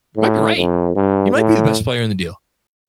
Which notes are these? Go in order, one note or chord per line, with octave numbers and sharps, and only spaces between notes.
A2
F2
G2
A2